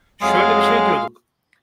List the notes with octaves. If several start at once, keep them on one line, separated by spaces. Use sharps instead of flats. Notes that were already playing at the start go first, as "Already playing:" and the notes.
F2 F#3 G#3 G#4 F5